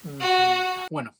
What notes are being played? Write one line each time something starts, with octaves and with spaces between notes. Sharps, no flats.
F#4